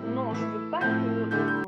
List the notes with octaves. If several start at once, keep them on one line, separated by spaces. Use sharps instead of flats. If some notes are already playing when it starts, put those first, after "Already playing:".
Already playing: A2 G3 C4 E4
E3 A3 E4
A2 F3 A3 C4 E4 G6
D3 A3 E4 G6
G6